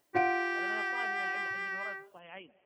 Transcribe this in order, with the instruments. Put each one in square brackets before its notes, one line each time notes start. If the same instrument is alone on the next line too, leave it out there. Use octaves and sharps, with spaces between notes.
[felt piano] F4 F#5 D7 [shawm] G4